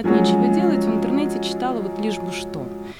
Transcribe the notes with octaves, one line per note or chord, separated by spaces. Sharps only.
F3 F#3 G#3 C#4 F#4